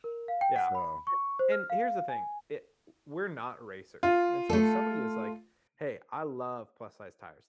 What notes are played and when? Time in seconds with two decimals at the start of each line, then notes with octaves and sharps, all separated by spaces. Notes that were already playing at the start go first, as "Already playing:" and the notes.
0.04 A#4
0.28 F5
0.41 G5
0.56 F#5
0.75 B5
1.07 C#6
1.39 C5
1.52 F6
1.70 F5
2.09 G#5
4.03 F4
4.50 A3 A4